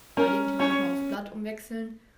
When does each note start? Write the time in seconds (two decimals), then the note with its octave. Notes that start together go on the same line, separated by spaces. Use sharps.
0.17 C#4 A#4
0.60 C#4 C#5